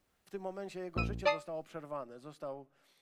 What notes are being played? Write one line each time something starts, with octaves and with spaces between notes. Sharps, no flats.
A#1 E6 D#7
D5 A5 D#6 C7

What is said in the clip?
W tym momencie jego życie zostało przerwane, został